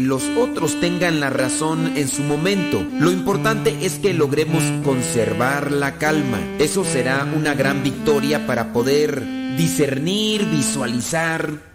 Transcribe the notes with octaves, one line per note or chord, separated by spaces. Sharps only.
D4
D4
D4
C4
D4
D4
C4
D3
C3
D3
E3
G3
E3
D3
G3
A3
C4
C4
A3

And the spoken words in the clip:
los otros tengan la razón en su momento. Lo importante es que logremos conservar la calma. Eso será una gran victoria para poder discernir, visualizar